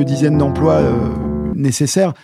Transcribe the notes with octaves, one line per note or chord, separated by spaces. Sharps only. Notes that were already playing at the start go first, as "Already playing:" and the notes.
Already playing: E3
C3
F2
F2
D2
D2
D2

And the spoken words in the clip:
dizaines d'emplois nécessaires,